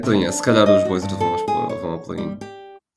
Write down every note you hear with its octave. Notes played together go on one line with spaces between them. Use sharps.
C3
D4
D#4
D#5
F#4
G2
A4
G#4
C#5
G3
G4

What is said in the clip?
Então, é, se calhar os Blazers vão, vão ao play-in.